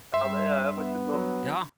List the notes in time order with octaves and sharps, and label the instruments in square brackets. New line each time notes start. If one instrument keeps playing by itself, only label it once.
[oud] G2 [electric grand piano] E5 C6
[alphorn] B3
[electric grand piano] F#3